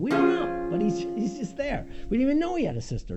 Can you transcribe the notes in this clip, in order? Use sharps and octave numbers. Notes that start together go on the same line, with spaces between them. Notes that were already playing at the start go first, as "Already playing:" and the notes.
F3 C#4 F4 G#4 C5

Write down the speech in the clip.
We don't know, but he's, he's just there. We didn't even know he had a sister.